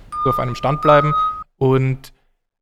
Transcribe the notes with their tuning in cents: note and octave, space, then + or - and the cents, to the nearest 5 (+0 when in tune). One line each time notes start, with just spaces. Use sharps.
D#6 -45
D#6 +20